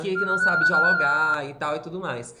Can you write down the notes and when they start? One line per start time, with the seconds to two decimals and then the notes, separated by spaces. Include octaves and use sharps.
0.16 F6
0.27 F6
0.39 F#6
0.50 F6
0.61 F#6
0.72 F6
0.84 F#6
0.94 F6